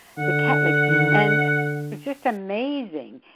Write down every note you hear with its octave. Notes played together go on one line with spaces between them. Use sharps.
D3 F#5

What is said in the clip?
The Catholics. Mm. And it's just amazing.